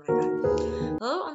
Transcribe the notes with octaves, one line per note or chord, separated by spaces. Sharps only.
D#3 A#3 F#4 A#4
D#2 G#4 B4
D#3 A#3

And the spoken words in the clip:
mereka Lalu